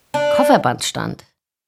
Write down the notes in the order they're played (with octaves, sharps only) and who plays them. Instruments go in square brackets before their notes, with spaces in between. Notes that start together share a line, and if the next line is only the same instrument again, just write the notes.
[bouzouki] D4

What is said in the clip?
Kofferband stand,